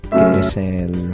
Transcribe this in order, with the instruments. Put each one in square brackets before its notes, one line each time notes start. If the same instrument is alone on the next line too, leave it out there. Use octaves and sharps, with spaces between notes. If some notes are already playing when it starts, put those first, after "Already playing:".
[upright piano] F#2 C#3 F#3 A3 E5